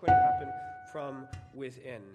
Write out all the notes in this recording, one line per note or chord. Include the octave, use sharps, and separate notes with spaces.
F#5